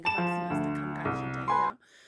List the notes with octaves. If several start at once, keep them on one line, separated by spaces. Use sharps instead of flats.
A5 E7
F3
D2
C2
B4 G#5 C6